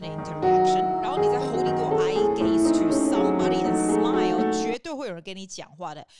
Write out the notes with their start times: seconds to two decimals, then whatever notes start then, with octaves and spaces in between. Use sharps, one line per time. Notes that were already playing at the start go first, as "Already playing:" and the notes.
Already playing: D#3 G#3
0.18 D#3
0.42 F#3 F#4
0.68 E4
0.91 F#3
1.17 D#3 G#4
1.41 C4
1.54 F#4
1.66 D#3
1.90 C4 A4
2.15 A2 G#4
2.40 A2 E4
2.65 C4 D#4
2.90 C3 C#4
3.14 F#3 G#4
3.39 E3 F#4
3.64 A3 D#4
3.88 A3 G#4
4.13 A3 F#4
4.38 A3